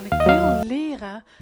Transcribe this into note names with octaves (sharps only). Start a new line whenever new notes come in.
D#2 F5
D#5
F#3 F5